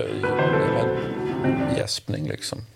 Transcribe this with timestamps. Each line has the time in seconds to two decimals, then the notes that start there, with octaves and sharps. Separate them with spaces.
0.09 B2
0.23 D2 B4
0.38 C3 E3 C5
0.53 C2 A4
0.69 B2
0.84 C2
0.99 B2
1.14 D2
1.29 C3 F3
1.44 F2 C4
1.59 C3 F3 D4